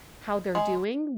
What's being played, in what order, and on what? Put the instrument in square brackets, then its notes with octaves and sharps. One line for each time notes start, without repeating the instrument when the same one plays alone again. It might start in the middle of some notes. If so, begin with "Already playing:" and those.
[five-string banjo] G#3